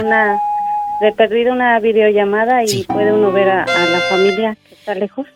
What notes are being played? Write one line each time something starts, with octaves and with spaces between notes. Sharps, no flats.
G#5
B1 C4 E4 G5
F#4
C5 F5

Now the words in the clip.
Una, de perdido una videollamada y Sí. puede uno ver a, a la familia que está lejos.